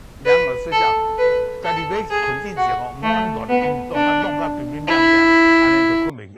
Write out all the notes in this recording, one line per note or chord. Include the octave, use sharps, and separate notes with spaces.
B4
A4
B4
A4
G#4
F#4
A3
B3
D4
E4